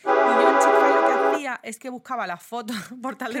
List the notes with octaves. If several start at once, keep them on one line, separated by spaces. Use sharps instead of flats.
C#4 E4 G4 G#4 B4